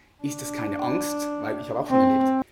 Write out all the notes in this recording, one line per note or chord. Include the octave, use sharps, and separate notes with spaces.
D4
C4